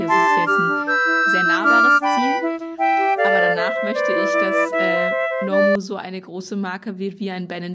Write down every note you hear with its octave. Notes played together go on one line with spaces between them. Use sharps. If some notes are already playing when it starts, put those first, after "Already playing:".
Already playing: E4
G4 A5 C6
D4
G4 D6 F6
D4
B4 E6 G6
E4
E4
E4
D4 D6 F6
D4
D4 G5 B5
B4
E4
E4
E4 E5 G5
G4
A4 D5 F5
C5
C5 E5
C5
B4 D5
E4
E4
B4
E4 E5
C5
C5
C5
D4 D5